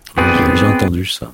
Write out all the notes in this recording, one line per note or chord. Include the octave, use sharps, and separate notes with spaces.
B3 C4 G#4 B4 D5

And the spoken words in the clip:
Oui, j'ai entendu ça.